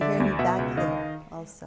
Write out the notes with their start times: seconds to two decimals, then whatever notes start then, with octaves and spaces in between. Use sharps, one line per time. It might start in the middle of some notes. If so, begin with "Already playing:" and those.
0.01 D3 D5 E5
0.20 D2
0.39 B2 E5 F#5
0.59 C#2
0.77 D#3 D#5 F5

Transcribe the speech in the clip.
hear me back there also?